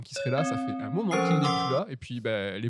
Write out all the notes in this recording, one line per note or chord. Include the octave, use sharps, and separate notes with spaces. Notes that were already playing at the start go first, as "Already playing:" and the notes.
C#5
C4
E3 F3 C#4 C5 D#6 C7
F#5 C6 D6 E6